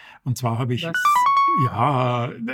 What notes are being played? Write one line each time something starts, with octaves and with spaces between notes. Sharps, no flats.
F#6
D6
B5
C#6
C#6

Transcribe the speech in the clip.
Und zwar habe ich, Was? ja,